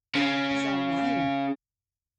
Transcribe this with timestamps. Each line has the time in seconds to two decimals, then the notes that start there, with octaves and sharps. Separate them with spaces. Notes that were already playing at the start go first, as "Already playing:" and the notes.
0.15 C#3